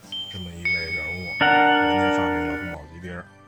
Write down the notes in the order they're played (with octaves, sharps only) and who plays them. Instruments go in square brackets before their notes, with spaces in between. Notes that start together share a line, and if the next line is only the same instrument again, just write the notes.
[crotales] G7
C#7
[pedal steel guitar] D4 A#4 F#5